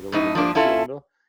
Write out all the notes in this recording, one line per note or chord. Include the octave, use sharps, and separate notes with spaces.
F#2 A2 D#4
F3 A#3 D4
C#4 E4 F4 A4